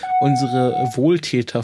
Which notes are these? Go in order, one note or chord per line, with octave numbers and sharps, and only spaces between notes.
F#5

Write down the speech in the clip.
unsere Wohltäter